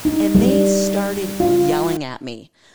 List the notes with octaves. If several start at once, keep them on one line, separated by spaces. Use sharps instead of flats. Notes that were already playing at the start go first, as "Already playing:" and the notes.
D#4
G3
F4